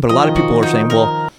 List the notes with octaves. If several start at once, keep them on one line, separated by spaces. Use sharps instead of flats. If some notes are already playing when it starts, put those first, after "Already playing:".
F3 D#5
D#3
F3 F#4
D#4
A#4